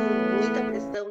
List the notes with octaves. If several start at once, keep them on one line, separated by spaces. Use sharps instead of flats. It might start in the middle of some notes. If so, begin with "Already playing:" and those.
Already playing: E2 E3 A3 B3
C#3 E3 C#4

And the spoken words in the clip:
com muita pressão